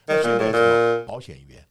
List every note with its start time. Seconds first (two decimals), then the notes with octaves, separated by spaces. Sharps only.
0.09 D#3
0.23 A#2
0.39 A2
0.53 A#2